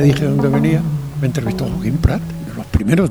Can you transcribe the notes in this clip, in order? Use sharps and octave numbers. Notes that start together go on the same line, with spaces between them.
D3
C#3
F#3
G#3
A3
A3
D3
E3
D3
C#3
D3
E3
F#3
F#3
E3
C#3
B2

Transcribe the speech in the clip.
dije dónde venía. Me entrevistó Joaquín Prat, de los primeros